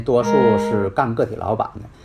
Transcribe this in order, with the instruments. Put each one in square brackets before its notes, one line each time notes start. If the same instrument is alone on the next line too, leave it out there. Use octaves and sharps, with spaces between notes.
[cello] G#3 [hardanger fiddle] A#4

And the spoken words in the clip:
多数是干个体老板的，